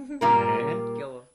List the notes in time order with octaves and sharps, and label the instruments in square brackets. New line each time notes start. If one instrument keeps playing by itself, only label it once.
[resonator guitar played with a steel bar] A#2 G3 A#3 F4 A#4